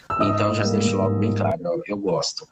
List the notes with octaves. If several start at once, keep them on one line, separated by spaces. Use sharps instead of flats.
E6
G#2 D#5 D#6
G3 A#3
G#2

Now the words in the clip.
então já Sim. deixo logo bem claro, eu, eu, gosto.